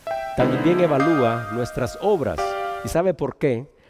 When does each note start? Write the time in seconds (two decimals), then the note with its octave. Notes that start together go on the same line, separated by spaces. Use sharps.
0.07 E5 G5
0.40 D3 G#3 B3 D#4 E4 C5
1.00 D#5 F5 D6 D#6 G6 C7
2.38 G4 D5 F5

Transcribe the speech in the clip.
también evalúa nuestras obras. ¿Y sabe por qué?